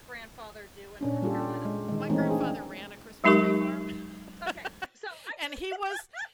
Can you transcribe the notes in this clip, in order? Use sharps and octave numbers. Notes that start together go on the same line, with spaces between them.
A#2 C#4 D4
G3 F4 G4 A4
G#3
D#3 G#3
E3 G#3 A3 C4 C#4 D#4
D4 G#4
F#3 G#3 D#4 G4 A#4 C#6